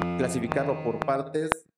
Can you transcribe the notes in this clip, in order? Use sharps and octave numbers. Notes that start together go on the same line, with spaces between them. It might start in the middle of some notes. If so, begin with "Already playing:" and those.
Already playing: F2 F3
D#3